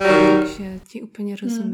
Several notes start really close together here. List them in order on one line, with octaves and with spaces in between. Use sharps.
G3 F#3 D#3